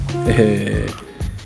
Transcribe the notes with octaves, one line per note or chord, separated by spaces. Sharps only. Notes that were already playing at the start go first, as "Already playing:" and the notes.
Already playing: C#3
F4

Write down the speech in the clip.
えー